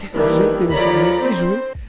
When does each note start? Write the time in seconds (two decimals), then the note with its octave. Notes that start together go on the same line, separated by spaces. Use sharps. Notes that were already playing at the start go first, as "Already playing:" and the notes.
0.15 D#3 E3 G3 A#3 D4
0.72 D3 F3 C#5 D5 A#5 B5
1.20 C4 C5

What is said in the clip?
j'ai téléchargé et joué